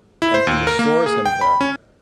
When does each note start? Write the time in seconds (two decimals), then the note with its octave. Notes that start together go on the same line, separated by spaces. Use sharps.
0.22 E4
0.34 C5
0.47 D#2
0.67 A#4
0.79 A#3
1.06 G#4
1.26 G5
1.41 B5
1.61 C#4